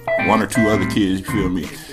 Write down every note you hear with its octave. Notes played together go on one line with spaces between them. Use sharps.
E5
A2 G3 C4 D5 G5
C5 E5
A2 G3 C4
E2 D3 C4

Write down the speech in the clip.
one or two other kids, you feel me?